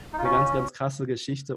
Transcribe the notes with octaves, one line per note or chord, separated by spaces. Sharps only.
D#4
F4
C#4